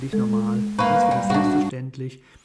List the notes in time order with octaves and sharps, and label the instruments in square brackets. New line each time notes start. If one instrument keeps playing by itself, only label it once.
[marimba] G#3 A4
[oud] A#3 B4 [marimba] C#6
[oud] G3
D4 F#4